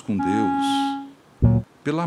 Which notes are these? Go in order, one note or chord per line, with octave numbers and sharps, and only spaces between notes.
C#4
D2 A#2 F#3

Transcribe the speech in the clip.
com Deus pela